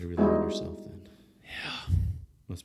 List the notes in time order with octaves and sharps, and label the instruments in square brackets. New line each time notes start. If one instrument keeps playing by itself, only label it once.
[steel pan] G3 G#3 B3 D#4 E4 F#4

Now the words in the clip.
to rely on yourself then. Yeah. Must